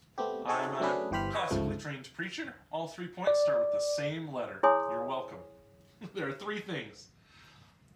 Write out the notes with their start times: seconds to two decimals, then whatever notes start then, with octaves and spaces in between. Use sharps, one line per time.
0.18 A3 B3 C4 G4
0.48 C4 D#4 F#4 G#4 A4 C#5
0.80 F#3 A3 C#4 D4 G#4 B4
1.11 G1 E3 G4 C5 B5 F6
1.33 B4 C#5 D#5 E5 G5
1.51 G1 C#2 G#2 F3 A3
3.27 D5
4.63 E4 G#4 C#5 G#5 C6 D#6